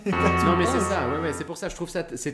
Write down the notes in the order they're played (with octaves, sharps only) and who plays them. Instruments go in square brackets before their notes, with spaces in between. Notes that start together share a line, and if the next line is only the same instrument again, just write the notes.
[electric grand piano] F2 F#5 [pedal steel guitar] F#4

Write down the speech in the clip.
quand tu Non, mais c'est ça, ouais, ouais, c'est pour ça, je trouve ça, c'est